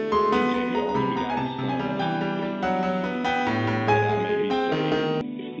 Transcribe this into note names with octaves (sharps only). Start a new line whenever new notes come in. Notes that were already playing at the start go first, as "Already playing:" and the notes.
Already playing: A3
G#3 C6
B3
B3
G#3 A#5
A#5
C3 B5
B3 A#5
G#5
C3 A5
C3
G#5
G3
E3 G5
G3
G3
F#3 F#5
F#3
B3
B3 G5
A2
A2
G#3 G#5
G#3
G#3
C4 G5
D#3
D#3